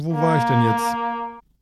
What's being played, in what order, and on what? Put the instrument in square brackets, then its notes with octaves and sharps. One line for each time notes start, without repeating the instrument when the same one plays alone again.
[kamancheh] A#3